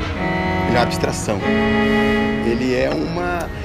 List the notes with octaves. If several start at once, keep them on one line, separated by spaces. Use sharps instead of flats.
E3 F#3
A3 C#4 G#4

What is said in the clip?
Ele é uma abstração. Ele é uma.